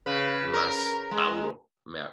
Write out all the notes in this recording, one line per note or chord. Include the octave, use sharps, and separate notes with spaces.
C#3 B4
A#4
G#3